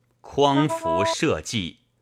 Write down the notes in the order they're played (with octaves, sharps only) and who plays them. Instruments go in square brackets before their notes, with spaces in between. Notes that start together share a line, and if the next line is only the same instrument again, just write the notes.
[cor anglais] D#4
E4
E4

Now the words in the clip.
匡扶社稷。